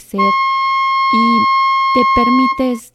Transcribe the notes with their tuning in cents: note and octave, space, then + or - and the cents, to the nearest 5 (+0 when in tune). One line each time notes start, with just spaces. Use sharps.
C6 +45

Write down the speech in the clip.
ser, y te permites